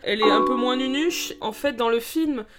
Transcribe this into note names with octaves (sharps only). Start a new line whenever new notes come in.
D4 F#4 B4 G#5 C#6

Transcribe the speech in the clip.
Elle est un peu moins nunuche. En fait, dans le film,